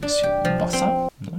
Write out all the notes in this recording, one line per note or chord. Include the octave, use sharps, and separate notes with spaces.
D4
G4
F3
C4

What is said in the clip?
bisschen Wasser. Da